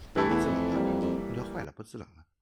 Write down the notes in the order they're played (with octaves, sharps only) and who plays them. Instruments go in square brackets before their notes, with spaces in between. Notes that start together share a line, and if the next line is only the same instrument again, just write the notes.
[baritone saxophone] G2 [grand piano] E3 A3 E4 A4
[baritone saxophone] E2
F2
[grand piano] E3 G3 A#3
[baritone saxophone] F2